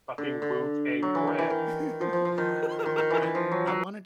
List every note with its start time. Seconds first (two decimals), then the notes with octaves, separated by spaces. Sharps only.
0.18 D3
0.42 D3
1.02 F#3
1.15 E3
1.27 D#3
1.39 E3
1.50 D#3
2.01 F3
2.13 F3
2.25 F3
2.38 D#3
2.86 D#3
2.98 D#3
3.10 E3
3.23 E3
3.35 F3
3.52 F#3
3.67 F#3